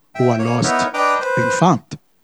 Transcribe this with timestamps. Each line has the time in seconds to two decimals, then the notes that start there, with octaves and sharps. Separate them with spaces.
0.15 E5 G5
0.39 A#3 C#5
0.63 B3 D#4 E4 A#4 C#5
0.94 D4 B4 D#5 G5 A#5 D6
1.20 B4 C5